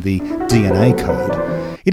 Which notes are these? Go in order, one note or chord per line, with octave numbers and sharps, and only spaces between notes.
D4
E4
F#4
C3 G4
F#3 B4
A4
F#3
C3 B4
E3 D5
C5
E3